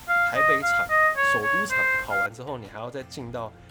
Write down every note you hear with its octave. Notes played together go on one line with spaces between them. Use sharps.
F5
D#5
F5
D#5
C#5
C#5
C5
F5